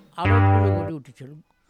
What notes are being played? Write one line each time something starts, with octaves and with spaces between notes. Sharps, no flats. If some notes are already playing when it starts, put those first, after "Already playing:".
G2